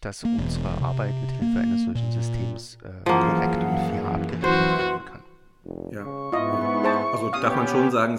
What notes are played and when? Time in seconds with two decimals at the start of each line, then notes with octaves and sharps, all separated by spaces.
0.25 A#3
0.38 E1
0.80 C3
1.42 A#3
1.95 A#2
3.06 F#2 E3 F3 A#3 G#4 F5 F#5
4.44 E4 F#4 B4 C5 C6
5.64 F1
6.04 C#3 C#6
6.32 G#2 B3 E4 F4 D#5
6.83 G#4 C5 A5
7.33 B3 C#4 G4 F5 D#6